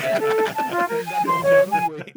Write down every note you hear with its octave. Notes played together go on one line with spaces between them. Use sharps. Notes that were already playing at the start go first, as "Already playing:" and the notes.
E5
A4
A5
F4
A#4
G#5
C6
C#5
G#5